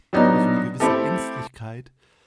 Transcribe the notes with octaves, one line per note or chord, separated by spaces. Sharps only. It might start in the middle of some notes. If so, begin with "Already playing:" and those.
F#3 G3 B3 D4 D#4
A3 C4 E4 G4 A4